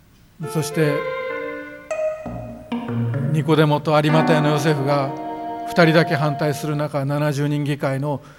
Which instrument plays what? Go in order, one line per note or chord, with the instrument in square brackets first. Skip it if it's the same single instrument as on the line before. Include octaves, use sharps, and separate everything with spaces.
[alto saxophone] F4 [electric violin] A4
[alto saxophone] A#4 [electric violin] C5
[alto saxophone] D4
[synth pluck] D#5
A#1
A#3
A#2
C#3
[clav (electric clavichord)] F#3 D4 [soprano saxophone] A#3 [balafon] B3 [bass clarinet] D#4